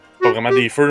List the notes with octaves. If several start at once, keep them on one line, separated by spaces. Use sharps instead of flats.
F#4
G4